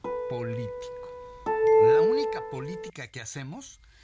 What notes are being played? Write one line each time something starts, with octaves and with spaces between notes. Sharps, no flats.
B4
A4